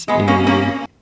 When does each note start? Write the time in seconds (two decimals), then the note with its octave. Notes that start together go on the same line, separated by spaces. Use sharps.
0.08 G#3 B3
0.28 A#3 C#4
0.47 A#3 C#4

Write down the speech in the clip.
inn i